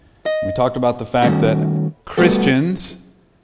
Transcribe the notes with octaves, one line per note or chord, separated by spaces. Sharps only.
D#5
D#3 G3 A3 C#4 F#4
G3 A3 B3 F#4 A4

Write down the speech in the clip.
We talked about the fact that Christians